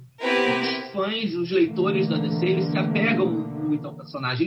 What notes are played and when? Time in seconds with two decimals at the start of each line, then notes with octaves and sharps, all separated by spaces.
0.22 B3 C4 E4 G4 A#4 B4
1.65 B2 D3 E3 A3 A#3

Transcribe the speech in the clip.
e os fãs, os leitores da DC, eles se apegam muito ao personagem.